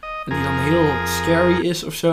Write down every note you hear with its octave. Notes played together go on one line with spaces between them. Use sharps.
D#5
F2 G#4 A#4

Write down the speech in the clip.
En die dan heel scary is of zo.